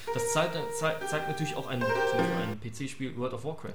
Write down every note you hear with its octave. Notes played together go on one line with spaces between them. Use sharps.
A#4
G4
C5
A#4
G4
F3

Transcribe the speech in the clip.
Das zeigt, zeigt, zeigt natürlich auch ein, zum Beispiel ein PC-Spiel World of Warcraft.